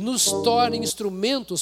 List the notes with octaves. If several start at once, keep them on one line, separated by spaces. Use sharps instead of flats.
G2 D#3 G3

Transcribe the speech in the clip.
nos torne instrumentos